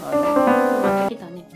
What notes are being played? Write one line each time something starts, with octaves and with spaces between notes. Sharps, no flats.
D4
D4
C4
B3
G3